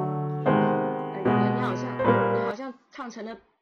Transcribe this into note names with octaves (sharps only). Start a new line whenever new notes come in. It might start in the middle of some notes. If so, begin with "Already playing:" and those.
Already playing: D3 F#3 A3
C3 D#3 G#3 B3 C5
B2 G#3 B3
C5
A#2 G3 A#3 B4